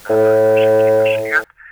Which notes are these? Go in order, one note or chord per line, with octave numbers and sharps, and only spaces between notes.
A2